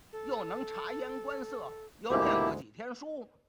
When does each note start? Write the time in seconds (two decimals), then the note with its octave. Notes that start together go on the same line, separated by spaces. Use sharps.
0.13 A4
2.10 D2 G#2 B2 D#3 G#3 A#3 E4 G4